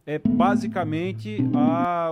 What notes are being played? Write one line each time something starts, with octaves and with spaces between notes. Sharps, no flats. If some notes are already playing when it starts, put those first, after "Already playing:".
A2 A3 B3
A3 B3
A2
B2 C4 D4
B3 C#4
C4 D4